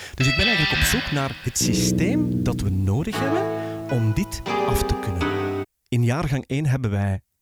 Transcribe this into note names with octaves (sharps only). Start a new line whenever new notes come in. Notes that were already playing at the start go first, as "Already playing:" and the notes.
E5
G3
D#2
B1 E2
A2 E3 F#4
B4
G3 A#3 C4 G#4 D5
G2 D#4 E5 F#5